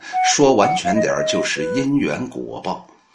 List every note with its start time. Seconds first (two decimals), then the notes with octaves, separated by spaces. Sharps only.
0.13 F#5
0.60 F#5
0.84 F5
0.95 D#5
1.06 C#5
1.16 D#5
1.56 B4